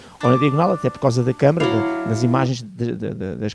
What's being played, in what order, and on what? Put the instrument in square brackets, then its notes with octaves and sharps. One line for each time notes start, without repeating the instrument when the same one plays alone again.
[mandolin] D4 D6
[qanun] F#3 F5 [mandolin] D4 [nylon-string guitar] E4